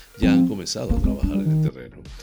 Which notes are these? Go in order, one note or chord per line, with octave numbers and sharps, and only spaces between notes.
F3 C4
A#3 C4
D4
G#3 C4
D4
G3
D#3